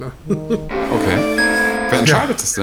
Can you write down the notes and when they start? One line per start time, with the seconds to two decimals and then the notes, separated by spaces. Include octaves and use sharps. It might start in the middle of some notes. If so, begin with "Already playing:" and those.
0.24 D#3
0.71 A2 C#3 G4
0.89 A3 D#4
1.16 D5
1.38 A#3 C4 G#6
1.91 F4 A4 C#5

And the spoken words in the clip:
Ne? Okay. Wer entscheidet es ja.